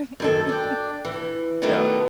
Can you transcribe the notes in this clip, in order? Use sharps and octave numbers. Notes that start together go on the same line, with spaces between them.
F#2 D#3 A4
D4 G5
E3
B2 D3 D#3 A3 B3